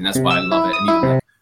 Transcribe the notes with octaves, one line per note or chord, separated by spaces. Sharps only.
C3
E6
E4
D#6
E4
C3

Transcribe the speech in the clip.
And that's why I love it. And even like